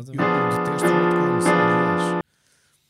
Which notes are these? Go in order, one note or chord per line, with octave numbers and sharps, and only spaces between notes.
F3 B3 D4 F4 G#4
F3 B3 D4 F4 G#4
F3 B3 D4 F4 G#4